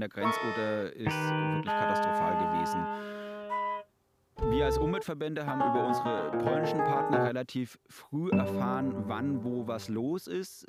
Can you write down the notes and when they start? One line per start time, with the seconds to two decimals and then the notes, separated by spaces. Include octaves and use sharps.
0.21 A4 A#4 D#5 E5 C#6
1.07 D#3 G4 B4
1.67 G#3 A5
3.50 B5
4.39 C2 D3 A4
5.47 D4
5.60 C#4
5.75 B2
5.89 C#4
6.05 D#4
6.18 C4
6.33 A#2
6.47 D#3
6.63 A4
6.79 G#4
6.96 D4
7.13 B2
8.32 G2 E7